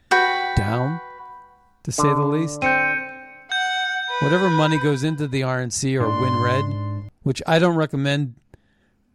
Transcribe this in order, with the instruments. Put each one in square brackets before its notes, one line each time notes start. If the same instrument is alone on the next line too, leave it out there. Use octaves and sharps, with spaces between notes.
[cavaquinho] F#4 B4 G5
[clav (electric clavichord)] D3
[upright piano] C4 [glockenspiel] G6 C#7 D#7
[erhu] F#5 [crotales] G6
[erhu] B4
[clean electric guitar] G#2 D4 [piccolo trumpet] C6